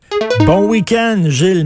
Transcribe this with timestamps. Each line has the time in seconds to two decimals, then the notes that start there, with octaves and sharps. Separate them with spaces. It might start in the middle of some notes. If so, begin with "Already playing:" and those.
0.11 G#4
0.21 A3
0.30 B4
0.40 D#4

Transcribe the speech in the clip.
Bon week-end, Gilles.